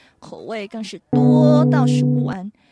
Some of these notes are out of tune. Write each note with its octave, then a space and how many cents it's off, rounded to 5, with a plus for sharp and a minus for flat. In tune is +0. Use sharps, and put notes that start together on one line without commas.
D3 -40 B3 +0